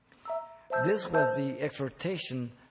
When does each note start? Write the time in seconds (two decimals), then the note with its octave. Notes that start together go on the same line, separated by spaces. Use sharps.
0.25 E5 A#5 E6
0.70 C5 E5 A5 E6 G6
1.14 C5 E5 A5 E6 G6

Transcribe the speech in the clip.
This was the exhortation